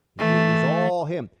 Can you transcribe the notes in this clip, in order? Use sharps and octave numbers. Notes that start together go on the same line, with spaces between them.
E3 A3